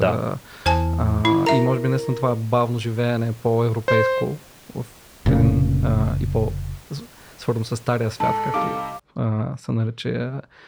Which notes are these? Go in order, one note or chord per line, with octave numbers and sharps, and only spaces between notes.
E2 C5 G#5 A5
E4
A#4 E5 A#5
C5
F1 A#2 C#3
G#2 A4 A5 C#7
C3 G3 D#4 F5 D6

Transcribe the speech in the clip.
Да. А, и може би наистина това бавно живеене е по-европейско в един а, и по свързано с стария свят, както а, се нарече,